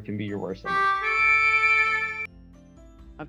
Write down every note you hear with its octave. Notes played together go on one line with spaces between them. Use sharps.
G4 C#6
A4 D7